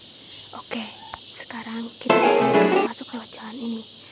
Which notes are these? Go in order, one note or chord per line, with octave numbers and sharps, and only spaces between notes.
B3 F4 A4 C5 E5 A5
G#4 A#4 C#5 F#5 G#5
C3 A3
F#3 A3 D4 E4 G#4
F#4 G4